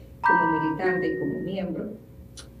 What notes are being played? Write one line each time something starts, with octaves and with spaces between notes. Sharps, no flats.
A#5 B5 D6 G6 B6
F#4 A#6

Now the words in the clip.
como militante y como miembro.